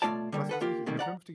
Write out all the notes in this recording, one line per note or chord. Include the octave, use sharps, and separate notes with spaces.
B2 A3 F4 C#5 D5 A5
D3 G3 A#3
A4 B4 F#5
A#3 F4 G4
B2 D#3 G3 A3 A#3
D5 F#5 A#5